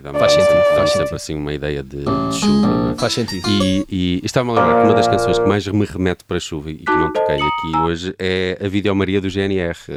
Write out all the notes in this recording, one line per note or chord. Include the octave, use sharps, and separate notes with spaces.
D5
A1
G#3
A#1
E4
A#5
F4
C#5
A#2 F3 A#3 D6
D#4 F#4 A5 D6 F#6 B6
A4 C5 D#5 A5
A#5 D#6 C#7 F#7
G#5 A#5 E6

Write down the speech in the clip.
Dá-me faz dá sentido, sempre, faz sempre assim uma ideia de, de, chuva, não é? Faz sentido. E, e, e estava-me a lembrar que uma das canções que mais me remete para a chuva e que não toquei aqui hoje é a Video Maria do GNR.